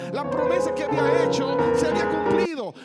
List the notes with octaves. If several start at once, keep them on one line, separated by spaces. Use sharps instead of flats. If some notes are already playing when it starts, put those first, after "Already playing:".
Already playing: C#3 F3
E2 C#5
C5
B4
C5
G#3
C#3 A4
A#4
B4
C5
F3
B4
E2 A#4
G#3
G3 A#4